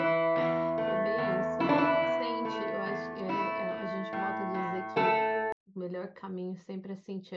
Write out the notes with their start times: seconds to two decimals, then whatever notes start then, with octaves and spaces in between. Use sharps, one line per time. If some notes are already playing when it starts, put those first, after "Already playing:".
Already playing: E3 E4
0.36 E2
0.78 A3
1.18 E2
1.60 E3 E4
1.69 D4
1.78 E4
2.03 E2
2.45 A3
2.86 E2
3.28 A3 E4
3.70 A3
4.13 A2
4.54 A2
4.96 A3 A4